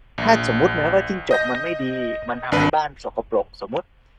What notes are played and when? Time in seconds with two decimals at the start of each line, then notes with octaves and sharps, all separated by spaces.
0.18 A#1
1.31 D#5 G6 A#6
2.52 G#1 D4 B4